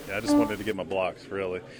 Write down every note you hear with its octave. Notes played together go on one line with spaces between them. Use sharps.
D4